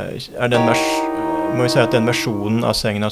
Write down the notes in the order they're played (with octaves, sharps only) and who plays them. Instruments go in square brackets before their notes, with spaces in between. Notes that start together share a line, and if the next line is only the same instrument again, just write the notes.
[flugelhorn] D#4 [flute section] E4 C#6 [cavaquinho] G4 C#5 [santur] A#4 D#5 F#5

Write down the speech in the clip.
er den vers, må vi si at den versjonen av segna